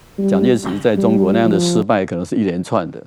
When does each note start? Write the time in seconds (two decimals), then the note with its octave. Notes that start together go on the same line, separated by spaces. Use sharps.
0.18 G3
0.97 G3
1.45 F3